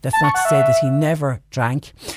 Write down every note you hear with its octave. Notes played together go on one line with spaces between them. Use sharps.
A5
C#6
F#5
E5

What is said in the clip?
That's not to say that he never drank.